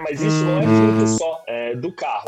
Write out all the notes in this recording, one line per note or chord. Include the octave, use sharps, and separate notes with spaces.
D#3
A2